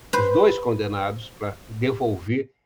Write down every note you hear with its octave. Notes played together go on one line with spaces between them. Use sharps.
B4 C5